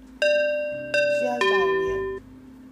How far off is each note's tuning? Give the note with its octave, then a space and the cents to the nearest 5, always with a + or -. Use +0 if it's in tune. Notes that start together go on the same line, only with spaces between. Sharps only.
D5 +20
D5 -5
G4 -25